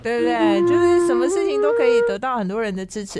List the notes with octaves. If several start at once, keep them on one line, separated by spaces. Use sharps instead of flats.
E4
E4
F4
G4
G#4
A#4